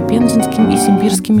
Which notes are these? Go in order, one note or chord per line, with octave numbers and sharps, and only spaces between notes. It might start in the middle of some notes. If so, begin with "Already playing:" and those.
Already playing: C3 D#3 F#3 A#3
D#5
F#5
A#2 G3 D4 F#5
G5
G5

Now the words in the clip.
пензенским и симбирским